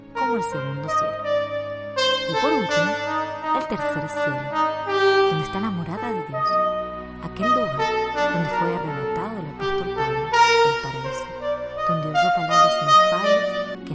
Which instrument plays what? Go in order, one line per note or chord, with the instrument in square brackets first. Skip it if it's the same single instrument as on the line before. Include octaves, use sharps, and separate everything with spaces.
[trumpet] A#4
C5
D#5
D5
C5
A4
D4
D#4
D#4
D4
D4
D#4
G4
A4
D#5
D#5
A4
D4
A#4
A4
G4
A4
A#4
C5
D5
D#5
F5
D#5
D#5
D5